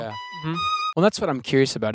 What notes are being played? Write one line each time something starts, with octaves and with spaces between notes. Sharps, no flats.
B5
D#6